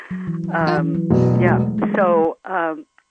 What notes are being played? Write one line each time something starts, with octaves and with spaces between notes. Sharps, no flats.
F#3
E3
F#3
E3
E3
F#3
E1 E2 B2 F#3
A3
G#3
G#3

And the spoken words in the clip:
Um, yeah, so um,